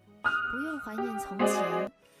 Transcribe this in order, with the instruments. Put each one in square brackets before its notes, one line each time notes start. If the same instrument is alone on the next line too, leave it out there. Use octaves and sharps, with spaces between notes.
[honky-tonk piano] D#6 F6 F#6
G4
G#3 C4 F#4 G#4 D5 D#5